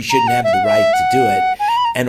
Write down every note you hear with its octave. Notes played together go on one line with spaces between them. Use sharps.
A#5
F#5
E5
F#5
E5
F#5
G#5
A#5
B5
A#5